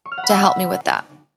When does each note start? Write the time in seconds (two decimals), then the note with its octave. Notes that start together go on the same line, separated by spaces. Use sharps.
0.06 C#6
0.12 F6
0.18 F#5
0.24 B5
0.30 E6